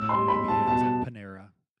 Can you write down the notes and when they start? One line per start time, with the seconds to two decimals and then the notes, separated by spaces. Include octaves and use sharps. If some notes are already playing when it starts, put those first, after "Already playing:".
Already playing: A2 E6
0.09 C6
0.15 G3
0.28 B5
0.41 G3
0.48 A5
0.67 B2 A5